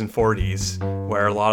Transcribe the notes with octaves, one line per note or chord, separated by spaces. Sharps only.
A2
G2
F#2
G2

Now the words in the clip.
and 40s, where a lot